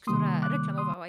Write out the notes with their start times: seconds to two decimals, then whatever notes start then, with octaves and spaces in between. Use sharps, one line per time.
0.07 C3 D#3 G3 A#3 C6 D#6
0.42 D6 F#6
0.78 C6 D#6